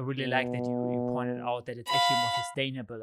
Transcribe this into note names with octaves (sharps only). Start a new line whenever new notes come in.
B2
F5 B5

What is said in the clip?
really like that you you pointed out that it's actually more sustainable